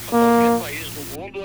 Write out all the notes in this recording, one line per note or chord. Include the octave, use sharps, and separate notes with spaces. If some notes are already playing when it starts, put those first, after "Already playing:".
A#3